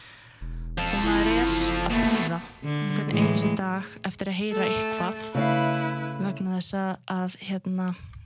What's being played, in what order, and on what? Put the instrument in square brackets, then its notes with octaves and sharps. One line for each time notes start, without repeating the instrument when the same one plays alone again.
[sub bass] E1
[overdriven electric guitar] F3 A4
[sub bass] F#1 [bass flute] E4
[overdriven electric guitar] B2 A3 [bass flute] A#3
[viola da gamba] D3
A2 E3 G#3
[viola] A3 A4
[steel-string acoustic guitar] C#3 A3 F5 [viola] E4 B4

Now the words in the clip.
Og maður er að býða hvern einasta dag eftir að heyra eitthvað vegna þess að, að hérna,